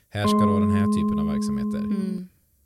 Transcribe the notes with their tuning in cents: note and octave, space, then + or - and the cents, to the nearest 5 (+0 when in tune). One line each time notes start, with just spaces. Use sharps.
G#3 +15 C6 +0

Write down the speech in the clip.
Här ska det vara den här typen av verksamheter. Mm.